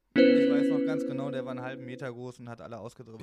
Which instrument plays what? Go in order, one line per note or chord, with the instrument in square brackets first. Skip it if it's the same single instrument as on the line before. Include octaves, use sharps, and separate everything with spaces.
[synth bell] B3 C#4 E4 B4 C5